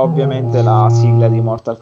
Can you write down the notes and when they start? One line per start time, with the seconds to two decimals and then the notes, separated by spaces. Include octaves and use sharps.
0.04 E3
0.13 D#3
0.23 C#3
0.33 B2
0.43 A#2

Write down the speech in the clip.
ovviamente la sigla di Mortal